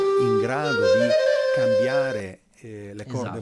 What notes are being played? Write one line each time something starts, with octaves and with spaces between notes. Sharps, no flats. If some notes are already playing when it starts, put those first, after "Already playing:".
Already playing: G4
A#4
C5
D5
D#5
C5
D5
C5